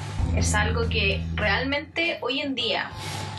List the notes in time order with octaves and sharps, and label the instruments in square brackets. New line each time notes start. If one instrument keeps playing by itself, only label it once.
[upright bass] G#1 E2